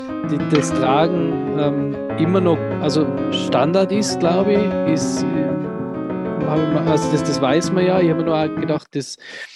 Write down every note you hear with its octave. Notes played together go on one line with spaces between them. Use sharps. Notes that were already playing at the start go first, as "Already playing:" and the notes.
Already playing: C4
D#4
E3
E3
C4
D#4
G#3
C#4
C#3
F#4
G#3
C#4
G#3
C#4
A2
A2
G#3
C#4
F#3
C4
C#3
D#4
F#3
C4
F#3
C#4
C3
F#4
F#3
C#4
F#3
C#4
C3
C3
F#3
C#4
F#3
A3
C3
D#4
F#3
A3
C4
E4
E3
A4
C4
E4
C4
E4
E3
A4
C4
E4
G#3
D#4
E3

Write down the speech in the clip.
die, das Tragen ähm, immer noch, also Standard ist, glaube ich, ist, ähm, also das, das weiß man ja. Ich habe mir nur gedacht, das,